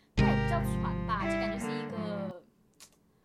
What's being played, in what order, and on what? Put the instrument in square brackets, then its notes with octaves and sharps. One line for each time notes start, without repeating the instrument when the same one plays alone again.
[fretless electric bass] G#1 C3 G#3 [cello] G4 A#4
[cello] F3
G3 E4
D3 A#3
G#2 F3